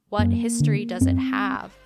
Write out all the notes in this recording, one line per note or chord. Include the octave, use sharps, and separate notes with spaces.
F#2 A#3
D3
F#2 C4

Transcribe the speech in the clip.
What history does it have?